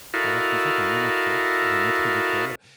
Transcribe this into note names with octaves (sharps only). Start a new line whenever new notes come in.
E4 F#4 A4 A#4 D#5 F5